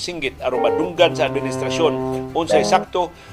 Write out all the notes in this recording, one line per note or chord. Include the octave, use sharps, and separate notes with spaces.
C#4 A4 A#4 E5 G5
C3
E3 G#3 C5 D#5 F#5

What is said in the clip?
singgit aron madunggan sa administrasyon unsay sakto